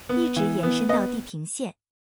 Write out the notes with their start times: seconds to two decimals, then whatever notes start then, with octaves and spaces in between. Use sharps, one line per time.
0.09 B3
0.36 E3
0.63 B3
0.89 B3 D#5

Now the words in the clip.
一直延伸到地平线。